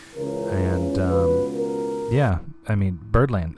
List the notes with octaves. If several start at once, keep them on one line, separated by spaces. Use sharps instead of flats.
C#2 C#3 E3 A#4
C#2 B2 B4
A#4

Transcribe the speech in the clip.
And um, yeah, I mean, Birdland.